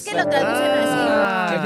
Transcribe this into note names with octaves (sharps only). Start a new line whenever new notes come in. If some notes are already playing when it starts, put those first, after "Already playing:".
A2 G3 D4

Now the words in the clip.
es que lo traducen Ah, así.